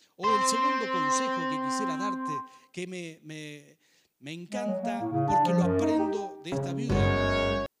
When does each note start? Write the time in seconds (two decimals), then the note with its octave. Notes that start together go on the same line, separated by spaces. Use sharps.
0.24 C4 C5
4.51 G#3
4.67 F#3
4.83 A#3
5.01 A2
5.12 C#3
5.28 D4
5.45 F3
5.63 F#2
5.81 D#4
5.99 G4
6.52 C#3 G#3
6.90 G1 F#2 G#3 B3 C#5